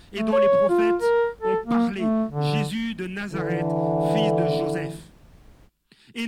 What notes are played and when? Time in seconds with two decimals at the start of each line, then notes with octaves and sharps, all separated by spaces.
0.17 A3
0.33 C#5
0.70 F4
1.02 A#4
1.41 A4
1.66 A#3
1.96 A3
2.30 D3
3.32 D3 E3